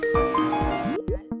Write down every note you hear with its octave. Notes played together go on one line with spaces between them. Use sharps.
C2 D6
C6
A#2
G#5
C2
F5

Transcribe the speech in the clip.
el partido y al final